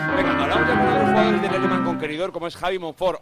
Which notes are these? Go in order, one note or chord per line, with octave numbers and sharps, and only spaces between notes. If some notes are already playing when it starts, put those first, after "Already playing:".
Already playing: D#3
F2 C#4
F2 D4
F2
D#3
C#2 G4
F#4
C#2
C#4
C#2 F#4
F3 F4
F3
C3
G3